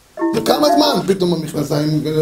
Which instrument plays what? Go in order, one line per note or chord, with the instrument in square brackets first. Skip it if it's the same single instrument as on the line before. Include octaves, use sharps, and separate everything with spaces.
[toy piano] E4 G4 D#5
G#4 A#4 D5
D#4 F#4 D5 E5 F5
G4 A#4 C5 A#5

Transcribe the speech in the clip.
וכמה זמן, פתאום המכנסיים